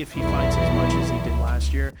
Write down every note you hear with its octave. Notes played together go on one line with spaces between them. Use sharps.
B1 E2 E4
C#2